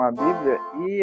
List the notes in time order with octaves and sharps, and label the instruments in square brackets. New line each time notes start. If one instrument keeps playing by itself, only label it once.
[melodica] A3 C4 F4